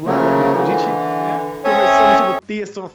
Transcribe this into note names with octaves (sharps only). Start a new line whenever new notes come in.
C#3 F3 F#3 A3 A#3
D3 E3
C4 C#4 A4 C#5 E5 D#6